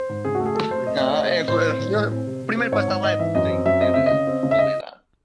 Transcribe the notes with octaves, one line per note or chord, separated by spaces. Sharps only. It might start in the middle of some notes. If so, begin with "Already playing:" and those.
Already playing: C5
G#2
C#3 G#4
A3 F#4
G#4
F#3 A4
A3 C5
C4 D#5
A3 D#5
C#5
A3 D#5
C4
A2 C5
C4
A2
A2
C4
C3
C3
C4
G#2 C#5
G#2
G#2 D#5
E3 E5
F#2 D#5
C4
F#2 E5
C4 D#5
C#3 E5
D#5
C#3
C4
C#3
E5
D#5